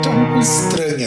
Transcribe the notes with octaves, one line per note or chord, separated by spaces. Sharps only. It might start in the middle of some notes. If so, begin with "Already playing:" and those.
Already playing: D#3 B3
B2
F#3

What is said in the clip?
tem alguma coisa estranha